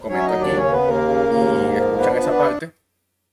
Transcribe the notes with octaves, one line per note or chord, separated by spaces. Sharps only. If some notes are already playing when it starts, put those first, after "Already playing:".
F#3 C#4 C#5
E5
D#4 D#5
D#2
D4 D5
C#3 C#4 C#5
B3 B4
D#2
A#3 A#4
C#3
D#2
G#2
F3
B3 D4 B4
B3 B4
D4
B3 B4